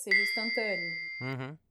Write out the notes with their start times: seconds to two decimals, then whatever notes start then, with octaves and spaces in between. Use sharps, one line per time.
0.11 B6 C7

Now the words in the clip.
seja instantâneo. Uhum.